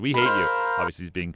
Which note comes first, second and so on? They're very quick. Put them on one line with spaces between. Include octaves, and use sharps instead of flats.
B5 A#4 F5 C5